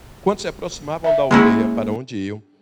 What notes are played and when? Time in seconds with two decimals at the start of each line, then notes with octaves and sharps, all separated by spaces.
1.04 E5
1.31 G#3 A#3 C#4 E4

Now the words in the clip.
Quando se aproximavam da aldeia para onde iam,